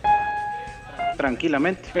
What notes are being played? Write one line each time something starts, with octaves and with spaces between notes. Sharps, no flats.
G#5
F5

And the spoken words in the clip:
Tranquilamente.